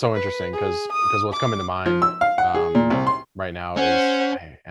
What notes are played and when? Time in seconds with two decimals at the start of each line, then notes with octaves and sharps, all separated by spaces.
0.14 B4
0.53 G#4
0.93 D#6
1.34 D6
1.86 F3
2.02 E6
2.21 F5
2.38 F#5
2.54 G#4
2.75 A#2
2.90 C2
3.07 C6
3.77 C#4 C5 F#5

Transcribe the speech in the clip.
so interesting because because what's coming to mind um, right now is I,